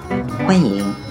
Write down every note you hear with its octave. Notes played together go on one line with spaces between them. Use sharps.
C2 B2 G3 B3
D3 B3 D4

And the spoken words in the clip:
欢迎